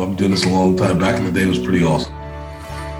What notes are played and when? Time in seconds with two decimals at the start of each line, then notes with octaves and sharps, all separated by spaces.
0.18 F#3
0.40 F#3
0.63 F#3
0.85 F#3
1.07 B2
1.28 B2
1.51 F#3
1.73 B3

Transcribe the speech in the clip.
I've been doing this a long time. Back in the day, it was pretty awesome.